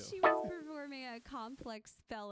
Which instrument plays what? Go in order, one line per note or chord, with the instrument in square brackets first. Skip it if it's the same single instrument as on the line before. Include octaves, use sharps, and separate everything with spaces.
[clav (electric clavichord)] E4 F#4 A4 D#5 A5